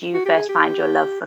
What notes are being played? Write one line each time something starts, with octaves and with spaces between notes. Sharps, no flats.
F#4
G4
G#4
G4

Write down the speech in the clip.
you first find your love for